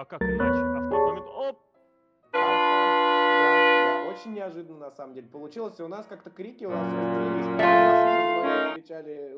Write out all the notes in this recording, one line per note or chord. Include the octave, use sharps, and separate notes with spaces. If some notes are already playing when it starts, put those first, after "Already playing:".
C2 F#3 A3 A#4 A6
E2 B3 C#5 B5 F#6
G4 G#4 C#5 D5 A5 C#6
D4 F4 B4
F#2 A#2
A3 F4 E5 G#5
F5
C#4 D#4 A#4